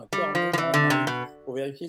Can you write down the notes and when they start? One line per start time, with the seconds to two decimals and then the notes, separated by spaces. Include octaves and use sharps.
0.13 G3
0.35 F3
0.53 F3
0.58 E3
0.74 D3
0.90 C3
1.07 B2